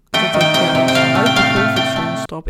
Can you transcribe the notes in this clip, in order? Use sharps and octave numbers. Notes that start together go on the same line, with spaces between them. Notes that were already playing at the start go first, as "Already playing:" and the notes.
A3 G5
D#3
G5
C3 G5
C3
G5
A2 F5
A3
G5
A2 F5
A3
A2 G5
A3